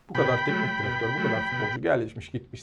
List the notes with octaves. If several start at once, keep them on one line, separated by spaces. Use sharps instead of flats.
B2 G5 B5
F#3 A3
B2
F#3 A3
B2